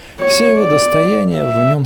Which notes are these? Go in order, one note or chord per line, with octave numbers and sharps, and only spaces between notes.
C#5
D5
E5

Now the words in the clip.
Все его достояние в нем